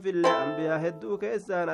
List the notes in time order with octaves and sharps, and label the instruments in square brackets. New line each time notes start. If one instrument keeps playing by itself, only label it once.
[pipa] C4 E4 A4